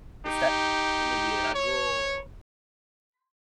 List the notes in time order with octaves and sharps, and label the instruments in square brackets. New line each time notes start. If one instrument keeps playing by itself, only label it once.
[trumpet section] D#4 G4
C#5